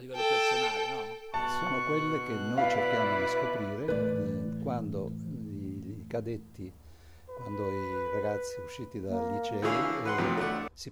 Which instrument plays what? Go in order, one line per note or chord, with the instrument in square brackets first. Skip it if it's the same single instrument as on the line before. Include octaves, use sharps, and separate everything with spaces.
[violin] A4 G5
[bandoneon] B2 F#6 [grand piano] A5 [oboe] C#6
[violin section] E4 B4 D5 [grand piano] F5 [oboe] B5
[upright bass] A2 E3 [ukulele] B4 D5
[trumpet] B4
[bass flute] A#3
[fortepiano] D3 E3 E4 G#4 C#5 F5
B4 F#5 C6
F2 A2 C3 F#3
A3 D4 F#5